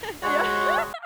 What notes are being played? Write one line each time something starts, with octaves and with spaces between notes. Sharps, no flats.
G#3 F#4 C#5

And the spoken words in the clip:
ja.